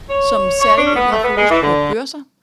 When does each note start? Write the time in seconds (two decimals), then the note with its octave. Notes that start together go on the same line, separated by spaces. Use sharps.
0.09 C#5
0.60 C#5
0.78 D4
0.86 C#4
0.95 B3
1.11 A3
1.23 B3
1.37 G#3
1.50 E3
1.62 D3